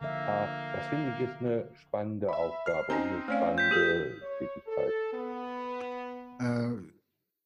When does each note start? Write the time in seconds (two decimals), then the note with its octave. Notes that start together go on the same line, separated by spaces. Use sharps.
0.01 D3 F3 A#3 E5
2.29 E5 B5
2.66 F6 C7
2.90 C4 C#4 D#4 G#5 A#5
3.28 A3 C4 C#4 D5 F5
3.58 G6 B6
3.71 G4 G#4 A#4
4.22 C#5
4.67 A4
5.13 B3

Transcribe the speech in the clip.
Äh, das finde ich ist eine spannende Aufgabe und eine spannende Tätigkeit. Äh